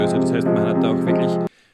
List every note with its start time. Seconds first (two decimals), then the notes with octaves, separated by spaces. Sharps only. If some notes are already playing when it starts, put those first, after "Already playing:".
Already playing: C3 F3 G#3
0.15 C3
0.46 F3 G#3
0.75 C3
1.07 F3 G#3